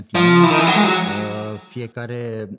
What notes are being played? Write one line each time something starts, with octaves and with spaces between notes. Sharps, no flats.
F3
E3
D#3
E3
F#3
G#3
F#3